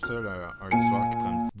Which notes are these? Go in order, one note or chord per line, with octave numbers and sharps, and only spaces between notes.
F6
A#2 G#5 C#7